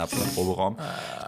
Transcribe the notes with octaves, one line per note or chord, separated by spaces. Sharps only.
G2 C#3 B3 C#4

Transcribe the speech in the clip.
habe im Proberaum. Ah.